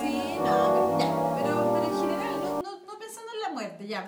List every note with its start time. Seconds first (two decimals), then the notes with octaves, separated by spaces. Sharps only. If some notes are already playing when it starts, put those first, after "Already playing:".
Already playing: F#2 D3 F#3 C#4
0.32 G2 E3 A#3 D4 F#4
0.83 G2 E3 A#3 C#4
1.35 A#2 G3 A#3 D4
1.87 D3 G3 C#4 G4
2.38 D3 A#3 D4